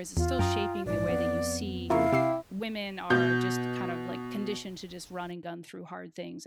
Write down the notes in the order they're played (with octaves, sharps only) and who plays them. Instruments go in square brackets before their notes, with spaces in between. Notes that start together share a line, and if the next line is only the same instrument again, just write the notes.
[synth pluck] E2 [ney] F4
[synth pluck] F#2 [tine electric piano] G5 A#5 D#6
[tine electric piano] A#1 G#2 [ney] D5
[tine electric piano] F2 B3
[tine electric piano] F2 C#3 A#3 [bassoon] E4 [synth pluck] F4 A#4 C#6 [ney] F5
[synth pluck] C3 E6 C7 [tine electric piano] G5 D6
[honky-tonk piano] B2 G6